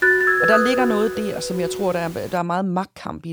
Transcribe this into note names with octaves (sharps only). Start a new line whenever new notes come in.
F#4 F#6 A6
A6
E6 G#6
B4
D#6 F#6
F#4
B4
F#4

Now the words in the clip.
Og der ligger noget der, som jeg tror, der er, der er meget magtkamp i